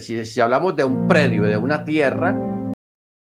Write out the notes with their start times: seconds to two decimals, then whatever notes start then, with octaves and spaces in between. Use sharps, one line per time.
0.86 A#2 F3 A#3
2.05 A2 G3 C4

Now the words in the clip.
Si, si hablamos de un predio, de una tierra,